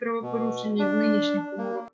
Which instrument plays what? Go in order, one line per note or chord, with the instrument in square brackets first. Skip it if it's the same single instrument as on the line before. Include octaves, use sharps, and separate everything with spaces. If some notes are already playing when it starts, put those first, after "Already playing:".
[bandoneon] B2
D4
A#3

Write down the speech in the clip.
правопорушення в нинішніх умовах